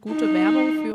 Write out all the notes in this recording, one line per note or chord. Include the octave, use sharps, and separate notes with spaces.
D#4